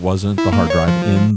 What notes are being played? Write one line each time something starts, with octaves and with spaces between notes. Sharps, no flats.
E4
A#3
C#5
F3